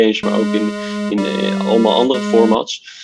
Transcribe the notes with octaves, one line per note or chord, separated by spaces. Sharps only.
G#3
G3
G#3